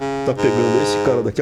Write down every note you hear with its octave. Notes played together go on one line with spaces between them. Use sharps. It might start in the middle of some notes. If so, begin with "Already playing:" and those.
C#3
G#2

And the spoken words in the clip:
tá pegando esse cara daqui,